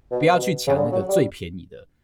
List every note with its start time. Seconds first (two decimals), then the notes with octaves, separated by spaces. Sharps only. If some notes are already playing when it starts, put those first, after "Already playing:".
0.11 B2
0.33 B2
0.67 C#3
0.76 D3
0.92 F#3
1.08 G3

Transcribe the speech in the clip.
不要去抢那个最便宜的，